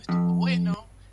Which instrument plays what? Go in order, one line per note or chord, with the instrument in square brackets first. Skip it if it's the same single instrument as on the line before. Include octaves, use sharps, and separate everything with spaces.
[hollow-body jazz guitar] F2